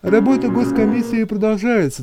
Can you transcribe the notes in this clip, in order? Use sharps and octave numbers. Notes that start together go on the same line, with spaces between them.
C#3
B2
A#2
C#3
B3
A#3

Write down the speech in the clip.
Работа Госкомиссии продолжается.